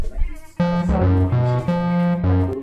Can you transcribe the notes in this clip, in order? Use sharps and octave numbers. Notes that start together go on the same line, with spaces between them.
F3
C#2
F#2
B2
F3
F#2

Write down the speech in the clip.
né? Como é que os caras sabem disso, né? Aí foram